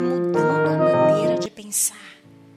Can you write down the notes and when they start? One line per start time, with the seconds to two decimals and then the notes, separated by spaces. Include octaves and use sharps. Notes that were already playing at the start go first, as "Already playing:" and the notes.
Already playing: F3
0.34 D#3 A#4
0.50 D#3
0.64 D#3
0.79 F3 D#5
0.93 C3
1.02 D#3
1.24 F3